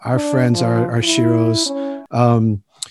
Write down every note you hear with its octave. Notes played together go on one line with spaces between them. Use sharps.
D4
F3
E4
C#4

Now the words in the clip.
our friends, our, our Shiros. Um,